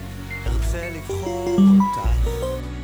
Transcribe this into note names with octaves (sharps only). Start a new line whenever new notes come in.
C7
A1
C#7
G4
F4
F4
G3
B5
A#1
A#4
C5